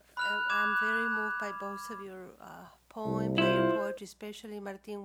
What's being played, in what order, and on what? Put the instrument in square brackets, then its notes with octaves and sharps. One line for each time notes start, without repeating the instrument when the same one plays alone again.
[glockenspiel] B5 F6 F7 [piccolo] F#6
[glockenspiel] D6 G#6 E7
[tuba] C2
[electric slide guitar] E4 [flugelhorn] F4 [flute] C5